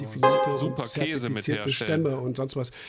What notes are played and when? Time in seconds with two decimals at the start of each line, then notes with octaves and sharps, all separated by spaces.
0.23 G#4 C5